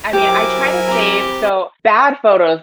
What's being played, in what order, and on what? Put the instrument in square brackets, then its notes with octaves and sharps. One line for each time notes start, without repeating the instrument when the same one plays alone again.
[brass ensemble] F#3 C5 [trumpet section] E4 A#4 G#5 [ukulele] G4 [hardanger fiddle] D6
[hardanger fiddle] C4 G4 [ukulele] A#5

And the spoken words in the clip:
I mean, I try to save so bad photos.